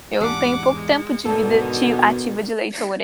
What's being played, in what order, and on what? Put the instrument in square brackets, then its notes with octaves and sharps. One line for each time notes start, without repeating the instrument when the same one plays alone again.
[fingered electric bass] E2 [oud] G#2 D4 G4 [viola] F#5 D6
[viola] G#3
[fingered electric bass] G#2 [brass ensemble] B2 [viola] D3 D#3 [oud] A4
[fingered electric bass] B3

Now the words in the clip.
Eu tenho pouco tempo de vida ativa de leitora.